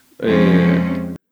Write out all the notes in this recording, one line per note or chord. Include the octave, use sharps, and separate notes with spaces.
F2 C3 F3 G#3 C4 C#4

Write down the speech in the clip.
eh,